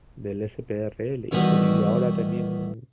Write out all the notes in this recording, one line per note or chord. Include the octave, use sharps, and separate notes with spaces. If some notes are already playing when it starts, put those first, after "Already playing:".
B2 D#3 E3 G3 B3 F#4